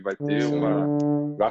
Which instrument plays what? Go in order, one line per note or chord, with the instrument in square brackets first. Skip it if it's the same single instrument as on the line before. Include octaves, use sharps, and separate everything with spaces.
[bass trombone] D3